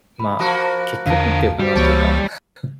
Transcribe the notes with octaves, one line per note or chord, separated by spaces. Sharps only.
B5
F3 A#3 F#4
E2 D3 A#4 F5 A5
G3 F#4 C5
C#2 G#2 E3 A#3 C#5 A5 A6